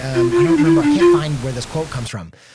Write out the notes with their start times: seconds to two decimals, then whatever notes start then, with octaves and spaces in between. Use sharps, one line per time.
0.14 F4
0.31 F4
0.48 E4
0.57 D4
0.65 E4
0.82 D4
0.99 F4